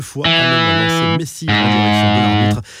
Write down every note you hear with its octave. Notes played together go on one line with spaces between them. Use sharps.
E3
G#2